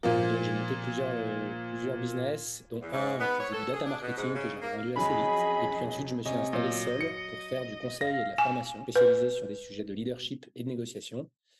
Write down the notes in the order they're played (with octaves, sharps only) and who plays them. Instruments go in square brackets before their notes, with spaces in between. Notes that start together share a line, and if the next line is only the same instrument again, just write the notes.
[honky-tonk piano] A#2 F3 A#3
[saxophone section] E2
G#2
B3
C#5
A4
G#4
D4
B2
G#2
C#3
A#3
[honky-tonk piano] F2 F#3 C#4 [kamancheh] G#4 D#5 [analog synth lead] B5
[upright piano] C3 D#5 [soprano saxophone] C#4
[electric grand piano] A#2 [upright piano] F#3 [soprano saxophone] D#5
[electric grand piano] C#7
[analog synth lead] F5 [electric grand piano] A#6
[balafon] G#5
B4